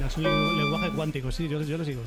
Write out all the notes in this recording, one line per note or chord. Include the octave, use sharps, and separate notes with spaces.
G#3 F4 C#5 D6